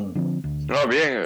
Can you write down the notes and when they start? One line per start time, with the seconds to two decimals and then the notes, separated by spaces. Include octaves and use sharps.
0.15 D3 F3 C4
0.44 D2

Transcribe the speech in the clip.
No, bien.